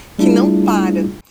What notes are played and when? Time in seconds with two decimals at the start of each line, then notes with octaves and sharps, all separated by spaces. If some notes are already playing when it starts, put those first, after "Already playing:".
0.19 G3 A3 D4 E4 F4 G#4